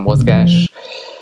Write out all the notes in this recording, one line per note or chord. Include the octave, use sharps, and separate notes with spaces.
C#3
A#2
F3